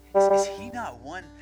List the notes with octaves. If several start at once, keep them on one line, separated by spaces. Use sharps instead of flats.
G3
G3